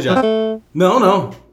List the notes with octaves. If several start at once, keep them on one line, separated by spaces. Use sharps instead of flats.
F#3
C4
A3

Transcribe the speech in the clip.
Já. Não, não.